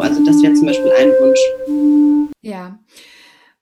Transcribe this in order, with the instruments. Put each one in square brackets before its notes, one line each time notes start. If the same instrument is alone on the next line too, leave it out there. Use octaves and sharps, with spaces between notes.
[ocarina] D4
C5
D4